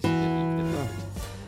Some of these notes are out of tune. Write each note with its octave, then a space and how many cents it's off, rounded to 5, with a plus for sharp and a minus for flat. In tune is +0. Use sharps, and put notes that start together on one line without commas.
E3 +0 F#4 +0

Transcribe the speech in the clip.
Sì, sì, terribile, terribile.